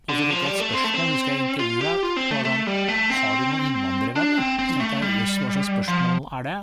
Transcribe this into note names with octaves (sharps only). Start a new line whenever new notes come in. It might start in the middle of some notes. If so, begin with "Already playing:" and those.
D3
F3
G3
A3
C4
A3
C4
F4
G4
F4
C4
A3
A3
G3
A3
C4
D4
C4
C4
A3
G3
F3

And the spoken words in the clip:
Og så fikk jeg et spørsmål, husker jeg intervjuet. Det var sånn har du noen innvandrervenner? Og så tenkte jeg jøss, hva slags spørsmål er det?